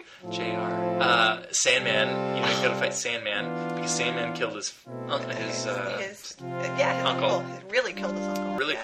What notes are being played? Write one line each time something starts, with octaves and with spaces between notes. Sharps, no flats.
A2 F3 C4 E4 A4
C3 G3 C4 F4 A4
E3 B3 D4 F4
B2 A3 C4 E4 A4
C3 F3 C4 F4
G3 D4 F4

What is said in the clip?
Jr. Uh, Sandman. You know, he's got to fight Sandman because Sandman killed his un- his, uh, his yeah, his uncle. uncle. He really killed his uncle. really yeah.